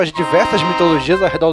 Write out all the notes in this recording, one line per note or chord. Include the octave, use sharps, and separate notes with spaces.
C4 D#4 A#5 C6
C5